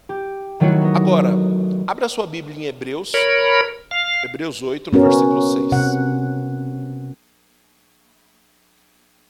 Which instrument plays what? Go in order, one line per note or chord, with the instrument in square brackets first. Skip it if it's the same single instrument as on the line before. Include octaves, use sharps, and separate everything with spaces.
[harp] G4
D#3 F#3 A3 E4 F#4
B3 D#5
[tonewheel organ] A#4 C#5 B5
F5
[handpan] B3 C#4 F#4 A#4
C3 F#5